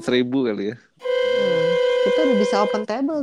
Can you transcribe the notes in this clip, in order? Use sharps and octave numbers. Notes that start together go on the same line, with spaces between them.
B4 C5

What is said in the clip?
seribu kali ya. Hmm. Kita udah bisa open table